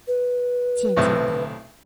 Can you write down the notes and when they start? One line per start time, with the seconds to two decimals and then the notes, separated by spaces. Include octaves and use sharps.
0.08 B4
0.97 B1 A2 C3